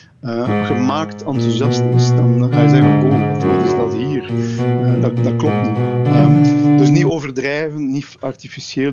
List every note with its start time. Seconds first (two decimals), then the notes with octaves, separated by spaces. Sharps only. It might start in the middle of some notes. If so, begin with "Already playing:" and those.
0.46 G#2
1.35 A#2
1.64 B2
1.93 B2
2.52 D3
2.81 G#2
3.11 G#2
3.40 F#2
4.29 A#2
4.58 B2
4.88 A#2
5.17 A#2
5.46 G#2
5.76 B2
6.05 D3
6.35 D3
6.64 D3